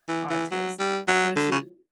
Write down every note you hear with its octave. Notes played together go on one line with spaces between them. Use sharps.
E3
E3
F#3
G3
F#3
D3
C#3